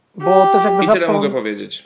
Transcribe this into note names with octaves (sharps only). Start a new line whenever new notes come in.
G4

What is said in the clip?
bo też jakby i tyle Żabson, mogę powiedzieć.